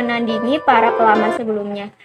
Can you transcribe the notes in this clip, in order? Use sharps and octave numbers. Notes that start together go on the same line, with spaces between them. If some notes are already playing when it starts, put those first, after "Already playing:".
Already playing: B4 C5 D5
B4 D5
A4 C5
G4 B4
E4 G4
D4 F4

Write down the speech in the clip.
menandingi para pelamar sebelumnya?